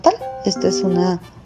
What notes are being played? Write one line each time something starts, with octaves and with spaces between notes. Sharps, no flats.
C5 G5
B3 G4
F#4 C5 G5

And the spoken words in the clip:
tal. Esta es una,